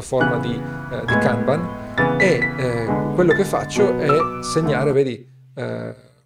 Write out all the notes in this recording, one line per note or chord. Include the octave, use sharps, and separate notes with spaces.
C#3 E3 B3 F#6
A2 G#3 B3 G#6
C#3 E3 B3 A6
B6
B6
D3 G#3 B3
A6
B2 F#3 B3
E6
D6
D3 A3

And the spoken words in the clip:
forma di, eh, di Kanban e eh, quello che faccio è segnare, vedi, eh,